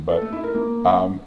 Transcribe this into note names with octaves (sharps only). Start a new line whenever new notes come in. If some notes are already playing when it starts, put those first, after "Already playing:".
A4
A3
E4
A#4
A#3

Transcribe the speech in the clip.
But um,